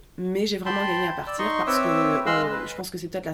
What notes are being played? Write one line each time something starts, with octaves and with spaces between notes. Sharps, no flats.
G5 A5 B5 C6
D5 E6
D#4 D#5 C6 C#6
C4 B4 C#5 E5 D6 E6
G#3 D#5 F5 C6 E6 F#6
B4